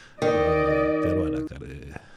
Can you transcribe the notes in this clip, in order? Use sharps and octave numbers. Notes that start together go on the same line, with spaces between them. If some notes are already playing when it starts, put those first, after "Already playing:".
D#3 D5 D#5